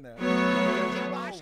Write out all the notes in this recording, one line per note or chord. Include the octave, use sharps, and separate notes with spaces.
F#3 A3 B3 C#5